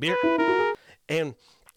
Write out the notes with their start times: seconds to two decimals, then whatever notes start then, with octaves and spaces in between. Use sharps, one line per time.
0.08 B4
0.23 E4
0.38 E4 A#4
0.48 F#4
0.59 G#4